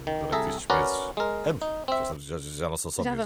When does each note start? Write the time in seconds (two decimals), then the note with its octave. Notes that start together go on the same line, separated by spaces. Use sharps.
0.07 D#3
0.32 C2 G#4 A4 E5 A#5
0.70 C#4 F#4 A#4 B4 D5 A#5
1.17 G#3 A#4
1.62 D#4
1.88 C4 E5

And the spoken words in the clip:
durante estes meses. Anos. Já, estamos- já, já não são só Já meses.